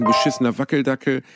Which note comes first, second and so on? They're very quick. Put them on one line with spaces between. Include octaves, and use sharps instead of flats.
D#5 C6 G5 E5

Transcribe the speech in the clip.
ein beschissener Wackeldackel.